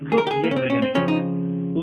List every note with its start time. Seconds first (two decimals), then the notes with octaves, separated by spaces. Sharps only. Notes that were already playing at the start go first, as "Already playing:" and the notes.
Already playing: D#2 C#3
0.12 G#4
0.18 A#4
0.27 G4
0.31 G#4
0.44 A#3
0.51 C#4
0.56 C4
0.70 C#4
0.82 C4
0.95 F2 C#3 F3 C#4
1.08 D#4